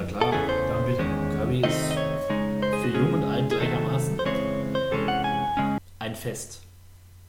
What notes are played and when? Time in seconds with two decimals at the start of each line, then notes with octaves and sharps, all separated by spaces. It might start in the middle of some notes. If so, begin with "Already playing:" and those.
0.21 A4
0.32 E2 C#3 E3 A3 G#4
0.49 C5
0.99 E2 D#3 G#3 C#4
1.64 C3 D#3 A3 C4 D#4 D#5
1.91 D#5
1.97 C#5
2.29 C#3 G#3 D#4
2.63 C5
2.73 G#4
2.83 F#4
2.94 C#3 G#3 C#4 G#4
3.51 G#4
3.60 C3 D#3 F#3 A3 A4
4.19 C5
4.25 C#3 E3 G#3 C4 C#5
4.75 C5
4.91 C3 E3 G#3 C#4 A4
5.08 F#5
5.24 G#5
5.57 C#3 G#3 C#4